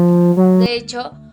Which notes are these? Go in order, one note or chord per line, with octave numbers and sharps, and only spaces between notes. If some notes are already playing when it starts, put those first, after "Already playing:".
Already playing: F3
F#3